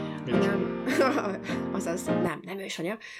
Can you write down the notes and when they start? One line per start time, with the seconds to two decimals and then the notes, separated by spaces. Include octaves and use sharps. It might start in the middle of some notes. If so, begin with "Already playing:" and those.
Already playing: G2 D#3 A#3 D#4
0.31 C2 C3 F3 A#3
0.90 A#2 G3 A#3 D#4
1.49 F2 C3 F3 A#3
2.06 A#2 F3 G#3 D#4